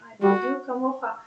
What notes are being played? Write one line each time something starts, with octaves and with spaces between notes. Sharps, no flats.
G3 F#4